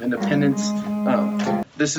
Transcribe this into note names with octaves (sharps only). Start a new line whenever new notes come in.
A2 F#3 G3 A#3
G#3
G#3
C#3 F3 A3 C4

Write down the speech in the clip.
Independence. Um, this